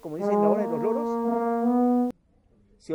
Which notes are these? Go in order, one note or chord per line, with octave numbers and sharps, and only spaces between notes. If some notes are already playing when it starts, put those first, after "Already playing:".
G#3
A#3
A#3
B3